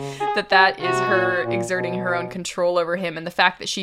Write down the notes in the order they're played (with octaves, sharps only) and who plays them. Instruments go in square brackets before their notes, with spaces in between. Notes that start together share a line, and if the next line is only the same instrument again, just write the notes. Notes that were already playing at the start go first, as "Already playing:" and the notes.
Already playing: [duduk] C#3
[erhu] G#4
G4
[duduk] C3 [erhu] F#4
[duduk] B2
A#2
A#2
B2